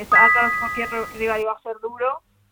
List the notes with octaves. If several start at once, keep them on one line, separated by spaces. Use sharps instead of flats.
D#6 G#6 B6